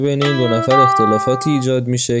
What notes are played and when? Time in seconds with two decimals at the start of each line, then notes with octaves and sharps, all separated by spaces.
0.22 E4 E5
0.71 G4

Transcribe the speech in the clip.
بین این دو نفر اختلافاتی ایجاد میشه